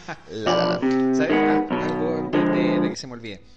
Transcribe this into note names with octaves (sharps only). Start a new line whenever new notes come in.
E2 B2 F3 D5
C3
D#3 G#3 B3
B1 B2
D3 F3 G#3